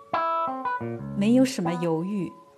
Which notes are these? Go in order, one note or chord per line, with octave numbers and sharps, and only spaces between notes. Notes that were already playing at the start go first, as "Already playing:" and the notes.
E4
C4
B4
A#2
C#2
B3